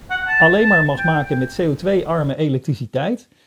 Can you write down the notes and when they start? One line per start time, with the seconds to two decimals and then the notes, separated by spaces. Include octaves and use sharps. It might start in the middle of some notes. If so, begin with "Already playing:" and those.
0.10 F#5
0.28 A5
0.63 A5
0.98 G5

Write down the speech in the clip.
alleen maar mag maken met CO2-arme elektriciteit.